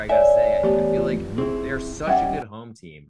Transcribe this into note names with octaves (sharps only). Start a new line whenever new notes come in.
C#5 D5 E5 G#5
E3 A3 B3 G4
F4
C4 E4 G#4
G3 C#4 D#5 E5 F#5 G5